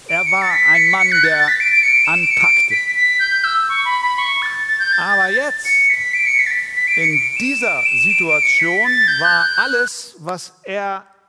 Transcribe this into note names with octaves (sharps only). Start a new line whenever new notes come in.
D7
C#7
A6
B6
C#7
B6
C#7
F#6
A6
A6
B6
D7
D7
C#7
D7
E7
D7
C#7
D7
B6
B6
G6
E6
C#6
B5
B5
C#6
A6
A6
G6
A6
C#7
B6
D7
C#7
B6
A6
B6
B6
D7
C#7
D7
E7
D7
D7
E7
D7
D7
C#7
B6
A6
G6
F#6
G6
F#6